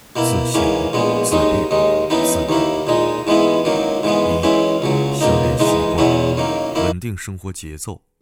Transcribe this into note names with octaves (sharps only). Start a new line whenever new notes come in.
B2 A#3 E4
G#2 E3 A#3 C#4
A#1 A#2 G#3 B3
D#2 D#3 G#3 D#4
D#2 D#3 G#3
F#2 E3 B3 D#4
D#2 D#3 A#3 E4
A#2 G#3 D#4
G#2 E3 G#3 B3 E4
F#2 D#3 F#3 A#3
G#2 E3 G#3 B3
F#2 E3 G#3 C#4 E4
C#2 C#3 F#3
C#2 B2 A#3 D#4
G#2 E3 G#3 D#4
E2 B2 F#3 C#4 E4
F#2 D#3 A#3
D#3 A#3 E4